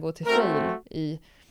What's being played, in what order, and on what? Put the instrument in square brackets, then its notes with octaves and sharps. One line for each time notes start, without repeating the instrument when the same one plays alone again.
[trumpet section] A3 C4 F#4 A#4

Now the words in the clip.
gå till fail i